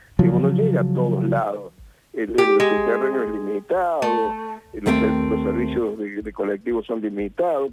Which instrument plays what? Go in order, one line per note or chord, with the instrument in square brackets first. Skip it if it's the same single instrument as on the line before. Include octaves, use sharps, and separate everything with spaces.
[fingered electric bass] C#3 F3 F#3
[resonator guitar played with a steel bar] G4
G#3
A3
[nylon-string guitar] D#2 A3 C4 E5 G5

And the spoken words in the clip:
Y uno llega a todos lados, el, subterráneo es limitado, los, los servicios de, de colectivos son limitados.